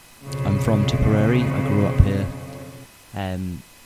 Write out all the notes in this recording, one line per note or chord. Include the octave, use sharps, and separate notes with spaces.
B1 F2 C#3